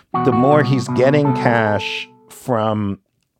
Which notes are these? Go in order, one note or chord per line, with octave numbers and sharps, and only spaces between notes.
E2 B2 F#4
F#4
C2 B2
C2 B2
C2 B2 A4